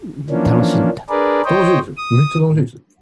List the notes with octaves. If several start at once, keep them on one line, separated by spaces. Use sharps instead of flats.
E3 F3 A#3 C#4 D4
D4 G#4 A#4 B4 D5
C5 C#5 D#5 G5
D#6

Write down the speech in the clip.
楽しいんだ。楽しいですよ。めっちゃ楽しいですよ。